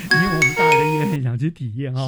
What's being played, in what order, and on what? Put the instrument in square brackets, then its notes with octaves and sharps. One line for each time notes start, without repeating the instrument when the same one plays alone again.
[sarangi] F#4 [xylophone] G#6
[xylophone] C#7
[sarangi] A#4
[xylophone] D#7